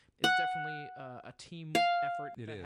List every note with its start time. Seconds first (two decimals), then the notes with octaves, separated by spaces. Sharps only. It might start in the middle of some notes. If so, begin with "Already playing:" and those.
0.24 F#5
1.75 F5